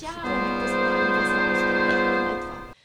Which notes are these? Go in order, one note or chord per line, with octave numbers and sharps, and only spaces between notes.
C#2 G#2 G3 B3 F4 C5